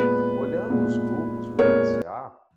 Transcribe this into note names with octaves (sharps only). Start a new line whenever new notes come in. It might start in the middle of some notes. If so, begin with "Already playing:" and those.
Already playing: A#2 G#3 B3 B4
A#2 G#3 B3
A#2 G#3 B3 A#4 C#5